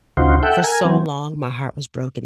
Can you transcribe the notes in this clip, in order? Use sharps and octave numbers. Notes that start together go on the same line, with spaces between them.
D2 C#3 D#4 F4 F#4 C5
A4 E5 F#5 G5
A#4 G#5
E3 F#3 C4